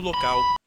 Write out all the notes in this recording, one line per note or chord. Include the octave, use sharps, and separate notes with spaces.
B5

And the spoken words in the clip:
local.